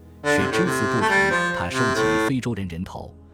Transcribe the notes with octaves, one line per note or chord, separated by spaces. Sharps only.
D3
C3
A2
C3
A3
G3
F3
C3
A2